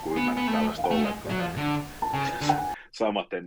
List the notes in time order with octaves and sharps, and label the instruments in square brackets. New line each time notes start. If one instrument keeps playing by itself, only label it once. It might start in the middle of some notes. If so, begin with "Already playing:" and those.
Already playing: [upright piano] A5
G#5
[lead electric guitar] B3
[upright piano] G#5
[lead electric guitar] B3
[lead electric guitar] A3 [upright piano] A5
[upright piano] F5
F#5
[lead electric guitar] A3
G#3
F#3
F3
D3
[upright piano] A5
[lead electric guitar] C#3 [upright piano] G#5
[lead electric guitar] D3
[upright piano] F#5
G#5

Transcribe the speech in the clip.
kuin ymmärrä tällaista ollenkaan. Ja samaten